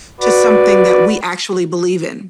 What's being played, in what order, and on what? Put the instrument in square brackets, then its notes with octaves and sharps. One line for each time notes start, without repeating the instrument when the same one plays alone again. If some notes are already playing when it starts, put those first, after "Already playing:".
[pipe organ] F#4 B4 D5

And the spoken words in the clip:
to something that we actually believe in.